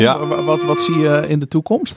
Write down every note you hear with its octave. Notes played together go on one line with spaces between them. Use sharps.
F4 D6